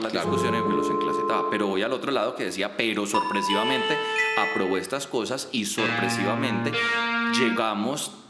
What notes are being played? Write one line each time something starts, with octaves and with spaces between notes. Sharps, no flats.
G2 F3 G#4 A4 C6
G#3 D4 F4
B5
A4 F#7
B6 D#7
A#2
A#3